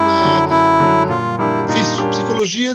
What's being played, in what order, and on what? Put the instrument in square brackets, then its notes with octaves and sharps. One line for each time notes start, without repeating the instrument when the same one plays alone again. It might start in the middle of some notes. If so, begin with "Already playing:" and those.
Already playing: [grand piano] F#2 [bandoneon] E4
[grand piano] D3 F#3
[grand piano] F#2 [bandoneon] E4
[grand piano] D3 F#3
[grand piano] A#2 [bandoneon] F4
[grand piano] G3 A#3 D4 G4 [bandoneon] E4
[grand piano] A#2 [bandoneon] D#4
[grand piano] G3 A#3 D4 G4 [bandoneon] C#4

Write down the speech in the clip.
na fiz psicologia,